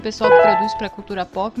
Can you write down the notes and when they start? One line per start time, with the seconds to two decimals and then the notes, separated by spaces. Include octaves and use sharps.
0.24 B4
0.32 G#5
0.39 E5
0.47 A5